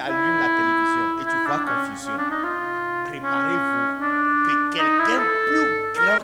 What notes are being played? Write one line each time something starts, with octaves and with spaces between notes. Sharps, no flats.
E4
E4
D4
C#4
C#4
D4
D#4
F4
C#4
D4
D#4
E4
A4
A#4